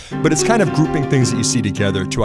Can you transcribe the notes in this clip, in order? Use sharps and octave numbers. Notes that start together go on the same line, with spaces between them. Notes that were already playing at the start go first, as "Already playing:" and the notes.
D3 G3 C4 G4 A4
G4
F#4 G#4
D3 G3 C4 F4 G4
F4 G4
F4 G4
D3 G3 C4 F#4 G#4
D3 G3 C4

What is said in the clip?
but it's kind of grouping things that you see together to